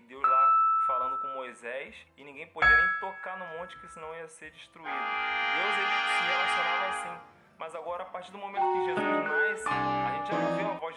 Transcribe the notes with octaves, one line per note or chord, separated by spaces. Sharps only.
E6
E6 G#6 C#7
A#3 D4 F4 G#4 G5
F#4 G5 A#5
G#3 D4 D#4
A4 F#6
C2 D4 G#5 C6 D6 A6
E3 F3 C4 D#4 D5